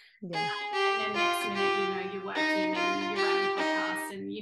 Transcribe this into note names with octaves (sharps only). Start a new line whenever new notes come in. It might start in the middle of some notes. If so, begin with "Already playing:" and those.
G#4
G4
F4
G4
D#4
F4
G4
D#4